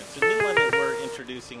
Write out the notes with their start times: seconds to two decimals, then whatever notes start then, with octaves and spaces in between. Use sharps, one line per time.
0.22 A4
0.40 G#4
0.57 A#4
0.73 A#4